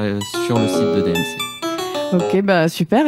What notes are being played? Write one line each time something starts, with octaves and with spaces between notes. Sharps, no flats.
B5
F4
F#2
E2
A5
D6
E4
F#4
D4
G#2